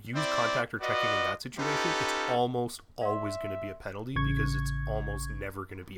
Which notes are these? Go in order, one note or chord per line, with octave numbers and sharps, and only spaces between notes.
C4 E4 C5 D5
F4 F#4 B4 D5 D#5
C#4 D#4 F4 G4 A4 B4
D5 E5 C6
A1 C#3 C#6 G#6